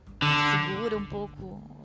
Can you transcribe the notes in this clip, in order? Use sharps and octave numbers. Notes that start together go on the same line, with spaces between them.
D3